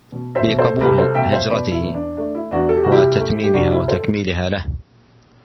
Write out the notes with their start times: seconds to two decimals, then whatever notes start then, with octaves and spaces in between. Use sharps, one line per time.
0.12 B2
0.35 C5 E5
0.47 B2
0.59 A4 C5
0.81 C2 G4 B4
0.98 A4 C5
1.15 B2 E5 G5
1.32 C5 E5
1.50 B2 B4 D5
1.72 E4
1.83 E2
1.95 D4
2.17 A3 D4
2.35 E4
2.51 E2 D4 F#4
2.69 A4
2.77 G4
2.84 C2 F#4
2.92 E4 G4
3.20 A3
3.44 G4
3.54 C2 D4 F#4
3.72 E4
3.88 A4 C5